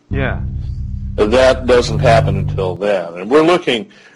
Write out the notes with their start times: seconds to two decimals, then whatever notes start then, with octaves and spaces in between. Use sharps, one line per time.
0.11 D1 C2 G2
1.82 G1 D3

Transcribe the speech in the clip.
Yeah. That doesn't happen until then, and we're looking